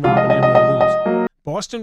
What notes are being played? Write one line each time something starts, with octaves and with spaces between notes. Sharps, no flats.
C2 C3 F3 G#3 F4
D#5
D#5
D#5
D#5
D#5
F#3 A#3